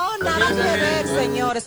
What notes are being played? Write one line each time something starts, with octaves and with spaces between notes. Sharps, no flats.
F2 F#6
G6
G3
G#6
A#6
C#3 A6
C#3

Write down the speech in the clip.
sea, nada que de ver, eso, ¿eh? señores.